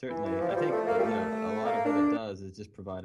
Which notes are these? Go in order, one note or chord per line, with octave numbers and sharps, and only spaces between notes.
E3
E3
F3
G3
F3
A3
A#3
G3
A3
C4
A#3
D4